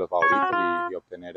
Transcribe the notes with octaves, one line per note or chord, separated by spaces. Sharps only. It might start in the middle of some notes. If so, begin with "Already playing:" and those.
C#5
C#4
F#4
F4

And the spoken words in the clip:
los favoritos y, obtener